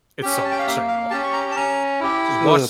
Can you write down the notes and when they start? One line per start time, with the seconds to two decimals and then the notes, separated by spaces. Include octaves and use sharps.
0.22 C#4 G4
0.45 A5
0.51 G5
0.59 F5
0.66 A#3 E5
0.88 F5
1.10 C#4 G4 A5
1.24 C#6
1.33 A#5
1.51 A5
1.55 C#4 A#5
2.00 E4 G4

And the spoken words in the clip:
It's so much, I know. Just watch Ugh.